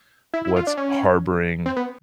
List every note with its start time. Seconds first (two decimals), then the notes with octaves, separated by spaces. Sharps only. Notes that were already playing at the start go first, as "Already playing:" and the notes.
0.34 E4
0.45 E4
0.56 F4
0.67 D4
0.77 C#4
1.66 C4
1.76 B3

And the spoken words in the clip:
what's harboring